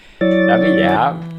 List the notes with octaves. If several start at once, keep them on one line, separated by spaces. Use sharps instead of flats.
F#3 E4 C#5 D5 A6